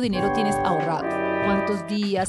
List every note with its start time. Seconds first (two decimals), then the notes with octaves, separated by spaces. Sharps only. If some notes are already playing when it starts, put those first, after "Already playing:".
0.14 D3 B3 G4 C#5 G5 C6
1.01 F#2 C#4 E4 G4 D5 D#5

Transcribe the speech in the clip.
dinero tienes ahorrado, cuántos días,